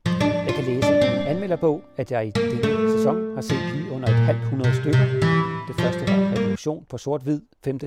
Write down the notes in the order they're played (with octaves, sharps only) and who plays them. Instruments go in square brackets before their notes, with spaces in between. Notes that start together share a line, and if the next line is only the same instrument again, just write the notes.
[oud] F3
D4
F4
D4
C4
A#3
A3
F3
A#2
C3
C3
E3
F3
G3
A#3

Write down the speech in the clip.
Jeg kan læse i min anmelderbog, at jeg i denne sæson har set lige under et halvt hundrede stykker. Det første var Revolution på sort-hvid 5.